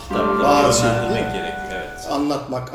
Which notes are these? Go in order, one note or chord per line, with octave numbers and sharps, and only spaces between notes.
G2 A3 F4 G4 D5
F#5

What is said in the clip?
kitapları bazı yönlendirmek mi? gerekiyor. Evet. anlatmak,